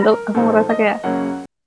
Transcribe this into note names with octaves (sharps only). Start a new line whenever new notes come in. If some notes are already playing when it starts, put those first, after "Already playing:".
A#4
A#2 F3 G#3 C4 D#4 A4
D#5
F#2 C#3 F#3 A#3 C#4 F#5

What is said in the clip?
tuh aku ngerasa kayak